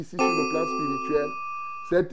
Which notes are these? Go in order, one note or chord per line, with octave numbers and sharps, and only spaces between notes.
C4 F#4 A4 D6 D#7